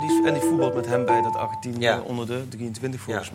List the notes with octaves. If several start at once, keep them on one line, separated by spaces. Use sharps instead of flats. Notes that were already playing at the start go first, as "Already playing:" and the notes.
Already playing: A5
E4
B4 D5
E4
B4 D5
F4
B4 D5
F4 A5